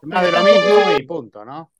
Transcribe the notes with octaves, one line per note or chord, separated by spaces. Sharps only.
D5
G#4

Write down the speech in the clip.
Más de lo mismo y punto, ¿no?